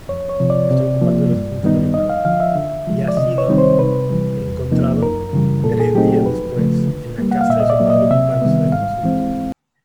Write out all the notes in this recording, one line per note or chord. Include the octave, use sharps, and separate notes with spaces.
F2 C#5
C#5
C3 F3
D5
C3
F3 A#3
G2
D#3 G3 B3 D#4
F2 D#5
F5
D3 F3 F5
E5
D3
F3 G#3
D5
C3 D#5
C#5
D#3 G3 C4 D#4
C5
C3 B4
E3 G3
E2
C3 F3 A#3 D#4
F#2 A#4
C#3 E3 G3
A#2 A4
G#4
F#3 A3 C4 D#4 G4
F#4
F2 B4
C#3 F3 A3
D3
G3 A#3
F#5
F5
A#2 E5
D#5
D5
F#3 A#3
D#5
C3 E5
D#3 G3 B3
G#2 F5
E3 G#3 C4